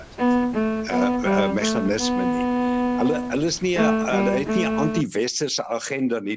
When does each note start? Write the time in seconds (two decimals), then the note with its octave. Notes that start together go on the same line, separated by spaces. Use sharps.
0.18 B3
0.54 A3
0.90 B3
1.25 G3
1.61 A3
1.97 B3
3.76 A3
4.11 G3
4.47 A3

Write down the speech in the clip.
uh, uh, meganisme nie. Hulle hulle is nie hulle het nie 'n anti-westerse agenda nie.